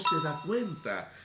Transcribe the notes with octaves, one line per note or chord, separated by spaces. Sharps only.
B5 E6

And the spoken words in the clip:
se da cuenta